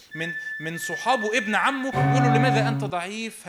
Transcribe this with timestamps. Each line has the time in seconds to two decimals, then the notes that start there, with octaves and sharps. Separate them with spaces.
0.11 A6
1.94 C#3 F#5